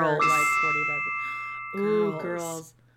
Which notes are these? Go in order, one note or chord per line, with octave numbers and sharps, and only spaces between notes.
D6 E6 C7 E7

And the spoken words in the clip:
girls. like 45. Girls. Ooh, Girls.